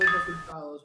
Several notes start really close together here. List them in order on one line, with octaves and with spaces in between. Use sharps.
A6 G#6 D#6